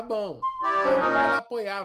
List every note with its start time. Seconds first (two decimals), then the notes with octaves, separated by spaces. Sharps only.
0.42 C6
0.63 E4 G4 D5 D6
0.85 F#3 C#4 D4 C5
1.01 A#2 C#4 D#4 A#4 D#6
1.14 G#5